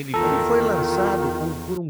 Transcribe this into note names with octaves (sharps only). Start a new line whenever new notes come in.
E2 D#3 F4 A4 A#5